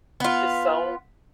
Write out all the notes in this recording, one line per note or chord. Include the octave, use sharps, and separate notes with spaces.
B3 F4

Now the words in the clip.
que são